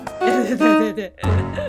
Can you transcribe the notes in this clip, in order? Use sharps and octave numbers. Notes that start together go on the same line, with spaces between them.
F#4
D#4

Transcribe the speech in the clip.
对对对对对，